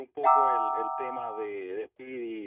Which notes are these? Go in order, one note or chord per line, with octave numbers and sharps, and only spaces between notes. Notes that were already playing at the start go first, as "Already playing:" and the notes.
E5 F#5 G5 A#5 D6 E6